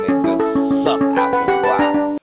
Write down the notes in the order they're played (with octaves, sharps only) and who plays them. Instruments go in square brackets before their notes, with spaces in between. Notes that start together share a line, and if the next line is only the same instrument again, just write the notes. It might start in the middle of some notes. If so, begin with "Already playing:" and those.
Already playing: [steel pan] A4
C#4
E4
A4
C#4
C#4
A4
C#4
B4 G5
B4 F#5
G4 F#5
B4 A5
D4 A#5
D4